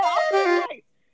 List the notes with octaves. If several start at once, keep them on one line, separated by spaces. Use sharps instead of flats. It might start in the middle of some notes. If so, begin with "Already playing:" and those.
F5
D#5
G4
F4